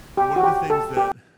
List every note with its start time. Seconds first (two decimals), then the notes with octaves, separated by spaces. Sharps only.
0.17 G4
0.36 F#4
0.44 G4
0.70 A4
0.97 G4